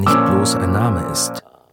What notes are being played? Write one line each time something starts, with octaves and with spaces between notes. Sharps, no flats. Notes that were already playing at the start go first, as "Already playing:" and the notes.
A#2 F3 A#3 C#4 D6 E6